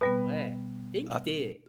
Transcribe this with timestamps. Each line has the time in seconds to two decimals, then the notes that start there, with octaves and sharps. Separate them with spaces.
0.01 B2 G3 B3 B4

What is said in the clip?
Não é? Tem que ter.